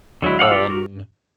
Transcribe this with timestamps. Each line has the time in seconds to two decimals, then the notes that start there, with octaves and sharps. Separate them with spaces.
0.22 D3 F#3 G#3 E4
0.39 F5 F#5 D6 E6
0.51 F4 G4
0.70 F#4 A#4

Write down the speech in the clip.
on